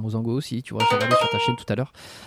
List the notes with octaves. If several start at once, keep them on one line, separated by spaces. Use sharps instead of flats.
A#4
B3
C4
D#5
A#4